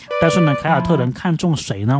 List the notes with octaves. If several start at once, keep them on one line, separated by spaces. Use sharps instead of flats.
B4 D5
F3 E4